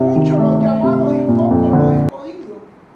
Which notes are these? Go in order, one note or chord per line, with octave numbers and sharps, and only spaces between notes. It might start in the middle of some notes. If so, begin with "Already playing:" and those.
Already playing: C3
D#3
A3
A3
C3
D4
A#2
F2
D3